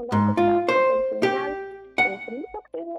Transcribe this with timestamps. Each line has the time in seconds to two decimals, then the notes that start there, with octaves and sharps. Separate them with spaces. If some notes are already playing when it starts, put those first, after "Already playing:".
0.12 G#2
0.37 F4
0.68 C5
1.23 G4
1.98 F#5